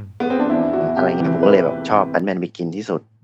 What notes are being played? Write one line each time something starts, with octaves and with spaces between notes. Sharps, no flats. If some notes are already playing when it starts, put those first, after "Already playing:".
B3
C4
D4
E2 E4
E2 F#4
C3 G4
E3
B4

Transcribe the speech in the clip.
อืมอะไรเงี้ยผมก็เลยแบบชอบแบทแมน Begins ที่สุด